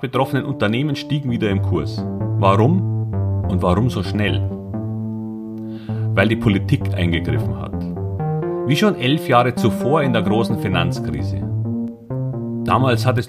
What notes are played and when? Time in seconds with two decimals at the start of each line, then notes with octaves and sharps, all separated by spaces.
0.14 D3
1.29 F2
1.51 G2
1.74 A2
1.98 G2
2.20 A2
3.13 G2
3.44 F2
3.74 F2
4.05 G2
4.28 G2
4.51 G2
4.74 A2
5.89 A2
6.20 A#2
6.50 G2
6.81 G2
7.12 F2
7.28 A#2
7.36 A2
7.42 G2
7.73 F2
7.96 G2
8.19 D#3
8.42 F3
9.57 G3
9.80 G3
10.03 F3
10.26 G3
10.49 D#3
10.72 C3
10.95 A#2
11.19 G2
11.42 A2
11.65 A#2
12.10 C3
12.33 A#2
12.79 A2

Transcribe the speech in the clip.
betroffenen Unternehmen stiegen wieder im Kurs. Warum? Und warum so schnell? Weil die Politik eingegriffen hat. Wie schon elf Jahre zuvor in der großen Finanzkrise. Damals hat es